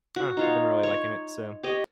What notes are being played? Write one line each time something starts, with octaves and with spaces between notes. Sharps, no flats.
F#4
D#4 F4 C#5
C#5
G4 C#5 D#5